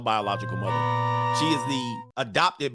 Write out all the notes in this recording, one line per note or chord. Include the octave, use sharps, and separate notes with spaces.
A#2 C5
B3 D5 A#5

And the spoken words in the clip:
biological mother. She is the adopted